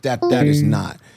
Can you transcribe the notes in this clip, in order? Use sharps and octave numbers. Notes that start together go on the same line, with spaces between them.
F4
B3
D3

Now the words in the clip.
that that is not